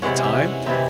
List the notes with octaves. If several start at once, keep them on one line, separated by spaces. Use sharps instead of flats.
C3 E3 G#3 C#4 F#5
E5
F#5
C3 E3 C4 D#4 E5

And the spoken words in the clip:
the time?